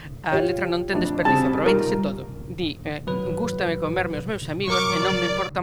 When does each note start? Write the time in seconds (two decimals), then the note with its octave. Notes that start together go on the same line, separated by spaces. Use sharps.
0.32 F4 G4 C#5
0.93 F2 A3 D4
1.25 C#3 G3 C4 F#4 G4 A5
1.66 G3 D#4 F4 A#4 A#5
3.07 F#3 B4
4.68 F#3 A#4 C#6 D6 F6
4.98 D5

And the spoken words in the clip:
A letra non ten desperdicio, aproveitase todo. Di, eh, gústame comerme os meus amigos e non me importa